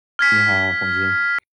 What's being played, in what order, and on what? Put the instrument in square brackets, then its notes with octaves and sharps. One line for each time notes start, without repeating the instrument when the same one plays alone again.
[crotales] F6 G#6 B6